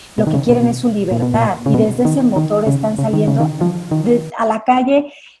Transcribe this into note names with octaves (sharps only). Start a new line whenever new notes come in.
B2
D#3
C#3
B2
A#2
B2
A#2
C#3
B2
D#3
D#3
C#3
C#3
D#3
C#3
D#3
F3
D#3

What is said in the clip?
lo que quieren es su libertad y desde ese motor están saliendo a la calle